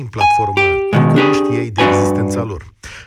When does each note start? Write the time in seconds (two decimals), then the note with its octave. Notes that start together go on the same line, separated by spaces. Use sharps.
0.21 G#5
0.57 G4
0.93 B2 D#3 G#3
1.16 D4 G4 G#4
1.78 G2 D4 F#4 B4 G#5